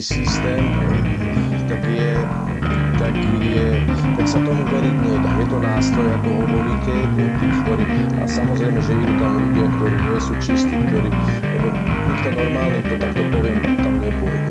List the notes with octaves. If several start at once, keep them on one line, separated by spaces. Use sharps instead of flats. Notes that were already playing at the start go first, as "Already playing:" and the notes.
G#1 D3
G#1
D#3
G#2
A#1 D#3
A#1
D3
G#2 F3
D2 D#3
D2 G#3
C3 G#3
D2 G3
D2
D3
D3
F1
F1
D2
D2 F3
G3
D3
A#1 F3
G3
A#1
F3
G#2
D2 D#3
D2 D3
D3 D#3
D3 C4
A#3
G#1 C4
G#1 D4
D3 D4
F1 G#3
F1 A#3
D3 C4
G1
G1
A#1
A#1
A#2
G#1 C4
G#1 A#3
G#2 G#3
D3 A#3
F1
A#3
F1
C2 G#3
C2
G#3
A#2
C3 A#3
G1
C4
G1
D2 A#3
D2 G#3
A#3
C3
D2
D2
C3
D3
G#1
G#1
A#3
C2 C4
C2
C3
A#1
A#1
G#2
C2
C2
C3
D2 C4
D2
A#3
C3
F3
A#1 G3
A#1 G3
A#2 G3
D3 G3
F1 G#3
F1 G3
G#1 D#3
G#1
D3
G#2
F3
D2 D#3
D2
F3
C3
D2 G3
D2 G3
C3 F3
D2 F3
D2 G3
G#3
D3
C4
C2 C4
C2
G#3
C3
D3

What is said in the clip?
systém, tak, je, tak, je, tak sa tomu veriť nedá. Je to nástroj, ako hovoríte, tých, ktorí, a samozrejme, že idú tam ľudia, ktorí nie sú čistí, ktorí, lebo nikto normálny, to takto poviem, tam nepôjde.